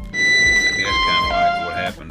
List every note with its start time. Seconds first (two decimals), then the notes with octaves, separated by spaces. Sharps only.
0.16 B6
0.87 C6
1.33 F5